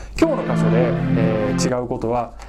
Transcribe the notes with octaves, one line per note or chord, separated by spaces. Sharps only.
E3 A3 D4 F4
C3 F3 C4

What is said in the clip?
今日の箇所で、えー違うことは